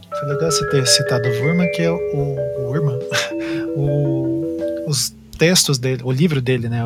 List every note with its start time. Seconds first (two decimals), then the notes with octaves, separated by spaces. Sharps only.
0.12 D5 E6
0.31 G#4 F6
0.49 G#4 E6
0.63 G#6
0.68 B4 F6
0.87 D5 G#6
1.06 G#4 A6
1.24 G#4 B6
1.43 B4 C7
1.62 D5 D7
1.81 G#4
2.00 G#4
2.19 B4
2.37 D5
2.56 G#4
2.75 G#4
2.93 B4
3.11 D5 E7
3.31 E4
3.49 E4
3.68 B4
3.87 D5
4.05 E4
4.24 E4
4.43 B4
4.61 D5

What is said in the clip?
foi legal você ter citado o Wurman, que é o, o Wurman. o, os textos dele, o livro dele, né?